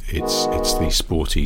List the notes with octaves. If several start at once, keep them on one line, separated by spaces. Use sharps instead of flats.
D#3 G#3 B3 F#4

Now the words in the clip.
it's it's the sporty